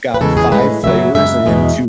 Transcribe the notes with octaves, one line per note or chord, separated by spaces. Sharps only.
B4
E2 C#3 G#3 A4
G#4
A2 G#3 B4
F#2 C#3 F#3 E5
F#2 C#3 G#3 E5
E2 B2 G#3